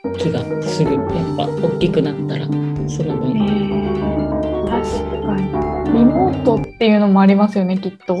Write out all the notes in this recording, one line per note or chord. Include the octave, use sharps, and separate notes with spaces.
F#2 A#4
A#4
D#3
A#4
F#3 A#4
A4
F#2
G4
D3
A#4
G3
A#4
A4
G3
D3
D3
D#2
D#2 A4
D#2 G4
D2 G4
F#4
D2 D#4
D4
D2 D#4
F#4
G3
A4
D2 A#4
A4
D3
G4
D2 F#4
F#4
D3 D4
D#4
F#2 C4
D3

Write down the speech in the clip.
気がする。やっぱ大きくなったらその分。えー、確かに。リモートっていうのもありますよねきっと。